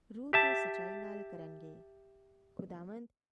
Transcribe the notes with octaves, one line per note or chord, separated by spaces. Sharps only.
G4 E5 A5